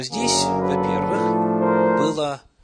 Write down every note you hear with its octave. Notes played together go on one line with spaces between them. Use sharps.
F#1 F#2 D3 F#3 A#3 G#4 A#4
A4 B4
A2 F3 A3 D4
A#4 C5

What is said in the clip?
здесь, во-первых, было